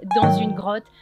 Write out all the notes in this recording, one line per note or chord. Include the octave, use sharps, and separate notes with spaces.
G#5
G#2 D#3 F#3 G5